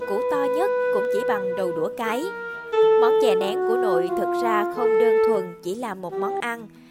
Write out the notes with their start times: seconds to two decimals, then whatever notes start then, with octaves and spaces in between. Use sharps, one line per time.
0.01 B4
2.05 A#4
2.73 A4
3.40 F#4
4.08 F4
4.76 A4
6.11 G4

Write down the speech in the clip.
củ to nhất cũng chỉ bằng đầu đũa cái. Món chè nén của nội thực ra không đơn thuần chỉ là một món ăn,